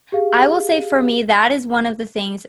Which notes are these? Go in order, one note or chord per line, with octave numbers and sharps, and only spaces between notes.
G4 G#4 F5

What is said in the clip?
I will say for me that is one of the things.